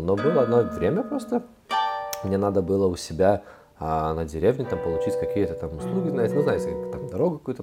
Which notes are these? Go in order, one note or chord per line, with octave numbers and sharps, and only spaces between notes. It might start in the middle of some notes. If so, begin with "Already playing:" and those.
A3 A#3 C5 D#5 D#6 G#6
A#4 D5 G5 A5
C3 B3 G4 B4 D5
B2 F#3 E4 F4
A#4 B4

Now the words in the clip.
Но было одно время просто, мне надо было у себя а на деревне там получить какие-то там услуги, знаете, ну, знаете, как там дорогу какую-то